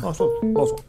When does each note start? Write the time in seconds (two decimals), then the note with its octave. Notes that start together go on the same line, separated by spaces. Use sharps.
0.20 A#4
0.42 A3
0.56 A4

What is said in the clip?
Bonsoir. Bonsoir.